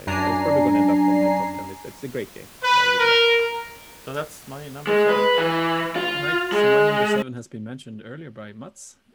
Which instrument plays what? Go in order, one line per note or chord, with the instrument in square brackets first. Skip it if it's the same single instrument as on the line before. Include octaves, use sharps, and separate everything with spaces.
[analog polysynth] F#2 D4 G#5 A#5 C7
[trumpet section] B4
A#4
[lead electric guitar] G#3
B4
E3
F4
G#3